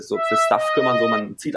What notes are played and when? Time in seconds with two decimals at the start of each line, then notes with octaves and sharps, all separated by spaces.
0.15 E5
0.52 D#5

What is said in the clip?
so viel Stuff kümmern. So, man zieht